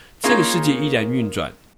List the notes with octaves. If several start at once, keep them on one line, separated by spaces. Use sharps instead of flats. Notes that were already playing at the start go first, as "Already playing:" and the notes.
A#3 C#4 D#4 F4 G#4 A#4